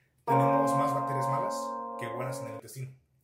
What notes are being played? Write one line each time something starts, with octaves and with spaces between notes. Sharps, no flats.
A#3 C#4 C5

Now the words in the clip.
tenemos más bacterias malas que buenas en el intestino.